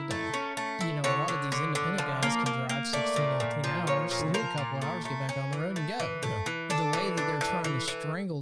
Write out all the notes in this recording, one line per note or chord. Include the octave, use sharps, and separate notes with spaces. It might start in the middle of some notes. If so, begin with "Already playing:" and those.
Already playing: E4 A#4
A3
C#4
A3
E4
D3 C#5
D3
D3
D3
F3
A#3
A#3
A#3
A3 D5
A#2
A#2
F3
A#2 C#5
A#2
F3 A#4
A#2
A3
A3
C#4
E3
A3
E3
A3
E3
D4 A4
E3
D4
E3
E3
E3